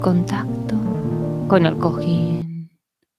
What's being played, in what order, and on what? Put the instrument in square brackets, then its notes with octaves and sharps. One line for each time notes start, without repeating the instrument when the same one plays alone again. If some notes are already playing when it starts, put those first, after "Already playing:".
Already playing: [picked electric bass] A#2 [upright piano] D4
[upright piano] G3
C3
A#3
D4
[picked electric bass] F#3 [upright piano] A3
[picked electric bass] D#3
[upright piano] A#2 [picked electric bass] D3
[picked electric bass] D#3
[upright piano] D4
A#2
A3
A#2
D4
A#2